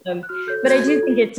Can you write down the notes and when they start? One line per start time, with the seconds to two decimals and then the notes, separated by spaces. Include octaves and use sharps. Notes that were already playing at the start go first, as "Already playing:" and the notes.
0.23 F#6
0.29 F#4 F6
0.47 A4 C#5 G6
0.66 F#4 G#6
0.84 A4 C#5
1.03 F4